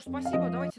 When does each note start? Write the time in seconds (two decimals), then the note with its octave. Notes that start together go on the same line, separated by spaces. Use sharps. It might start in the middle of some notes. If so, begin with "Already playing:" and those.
0.06 F2
0.25 F5
0.33 F3 D#5